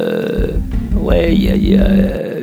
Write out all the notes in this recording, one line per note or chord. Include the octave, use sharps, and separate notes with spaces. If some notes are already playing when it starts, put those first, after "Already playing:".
C#4
C4
A#3
G#3
F3
G3
G3
G3
G3
F3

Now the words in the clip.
Ouais, il y a,